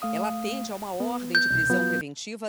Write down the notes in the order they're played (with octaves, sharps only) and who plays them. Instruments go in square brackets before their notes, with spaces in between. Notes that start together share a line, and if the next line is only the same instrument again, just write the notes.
[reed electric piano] A3 F5 D#6
B3
[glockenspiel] G6
[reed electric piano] C2 B2
F#3 B3 F4